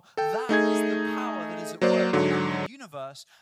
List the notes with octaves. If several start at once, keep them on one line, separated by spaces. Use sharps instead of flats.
A4 G5
A3 D#4 G#4 G#6
F#3 A#3 C5 D5
G#2 D3 F#3